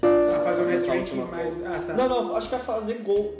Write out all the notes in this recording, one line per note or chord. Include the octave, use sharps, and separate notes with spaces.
D4 F4